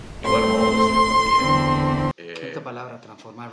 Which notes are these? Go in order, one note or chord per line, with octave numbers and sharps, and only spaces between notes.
A2 A3 C4 C6
E2 D3 C4